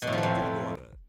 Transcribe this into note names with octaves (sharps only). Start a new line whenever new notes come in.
B2
A2
F3
F#3
F2